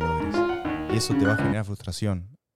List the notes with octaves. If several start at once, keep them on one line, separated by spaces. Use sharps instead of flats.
A#4
G#2
F4
F#5
D#2
F#4
C#3
F#6
C#2